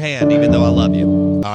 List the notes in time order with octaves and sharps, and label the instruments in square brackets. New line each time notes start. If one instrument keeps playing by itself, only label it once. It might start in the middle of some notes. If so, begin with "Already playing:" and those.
[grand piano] D3 D5
F#2
F#2
D3